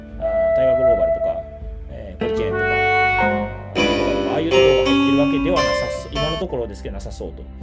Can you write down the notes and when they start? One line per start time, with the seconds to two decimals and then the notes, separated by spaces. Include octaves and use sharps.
0.21 E5
2.21 A3
2.51 F#4
3.19 G#3 C5 A#5
3.76 C#2 G2 B4 D6
4.51 C3 A#5
4.86 C#4
5.56 C5 D5 C6
6.16 A3